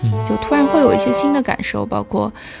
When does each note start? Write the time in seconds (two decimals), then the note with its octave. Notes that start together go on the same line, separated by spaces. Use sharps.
0.12 A3
0.49 G3
0.86 G3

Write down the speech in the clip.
就突然会有一些新的感受，包括